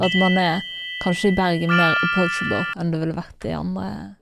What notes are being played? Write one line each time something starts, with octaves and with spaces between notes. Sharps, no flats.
B6 E7 F#7 G7
D6 F6 A6 D7 E7 F#7